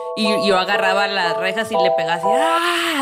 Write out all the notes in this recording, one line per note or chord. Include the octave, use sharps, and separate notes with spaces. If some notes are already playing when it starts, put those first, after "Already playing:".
Already playing: B4 E5 A5 C#6
B4 E5 A5 C#6
A4 E5 A5 D6
A4 E5 A5 D6
B4 E5 G5 B5
B4 E5 G5 B5